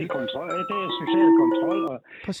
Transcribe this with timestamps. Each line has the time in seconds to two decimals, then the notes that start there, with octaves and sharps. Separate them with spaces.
0.10 C5
0.50 E6
0.71 C#6
0.89 F4
1.07 E4
1.21 E4
1.39 F4
1.51 C5
1.71 D6